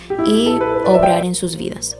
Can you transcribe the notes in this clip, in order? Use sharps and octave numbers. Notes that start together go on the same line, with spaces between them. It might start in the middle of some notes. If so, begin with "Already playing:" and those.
G4
E4
A4
B4
B4
D5
E5
G5